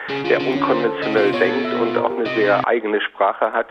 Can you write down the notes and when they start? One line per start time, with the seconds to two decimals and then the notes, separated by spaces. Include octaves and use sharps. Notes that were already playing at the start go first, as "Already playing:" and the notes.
0.09 C#3 G#4
0.24 D3 F4
0.40 D3 C#4
0.55 C#4
0.71 C5
0.87 A4
1.02 C#3 D#5
1.17 C3 F4
1.33 B2 C#5
1.48 A4
1.64 E5
1.79 F4
1.95 A#4
2.10 G4
2.26 C3 D#5
2.41 D#4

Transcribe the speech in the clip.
der unkonventionell denkt und auch eine sehr eigene Sprache hat.